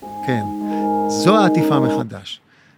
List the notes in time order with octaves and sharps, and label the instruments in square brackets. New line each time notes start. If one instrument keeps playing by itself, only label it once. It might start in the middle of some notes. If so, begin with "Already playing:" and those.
[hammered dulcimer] G#2 G#4
D#4
G#3
G#3
A#4
G#2 G#4
D#4
D#4
G#3
C#3 A#4
G#3